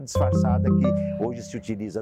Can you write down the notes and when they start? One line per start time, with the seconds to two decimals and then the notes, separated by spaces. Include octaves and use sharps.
0.15 F#2 C5
0.32 E3 G3
0.50 F#2
0.67 E3 G3
0.84 D5